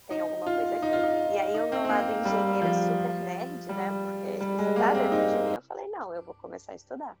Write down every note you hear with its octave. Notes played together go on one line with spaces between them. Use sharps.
D#4
F4
D#4
F4
D#4
D#4
C4
C4
A#3
G3
F3
G3
G3
G#3
A#3
C4
D#4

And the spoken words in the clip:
tem alguma coisa aqui. E aí o meu lado engenheira super nerd, né, porque isso tá dentro de mim, eu falei, não, eu vou começar a estudar.